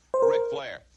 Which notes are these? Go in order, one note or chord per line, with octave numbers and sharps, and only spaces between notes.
C5
A#4